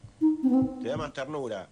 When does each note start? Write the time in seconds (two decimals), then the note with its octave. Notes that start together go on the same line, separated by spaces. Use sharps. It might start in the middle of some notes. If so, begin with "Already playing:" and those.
0.21 D#4
0.43 C4
0.49 B3
0.54 C4